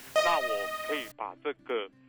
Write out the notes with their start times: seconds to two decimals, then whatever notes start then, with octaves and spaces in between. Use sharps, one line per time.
0.16 D#5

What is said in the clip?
那我可以把这个